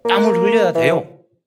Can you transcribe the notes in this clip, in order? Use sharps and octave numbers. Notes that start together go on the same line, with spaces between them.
A#3
E3